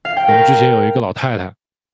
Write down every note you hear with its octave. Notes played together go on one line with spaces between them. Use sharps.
F5
G5
A#4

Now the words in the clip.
我们之前有一个老太太，